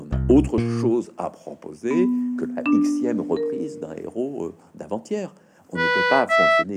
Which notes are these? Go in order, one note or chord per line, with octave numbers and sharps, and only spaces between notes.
C2
A#2
B3
D4
A#4
B4
E5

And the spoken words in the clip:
on a autre chose à proposer que la xème reprise d'un héros euh, d'avant-hier. On ne peut pas fonctionner